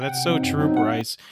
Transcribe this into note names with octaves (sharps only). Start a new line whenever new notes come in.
G5
C3 F#5
F#3 C4 D#4
F#2
F#3 C4 D#4
F#5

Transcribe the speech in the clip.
that's so true, Bryce.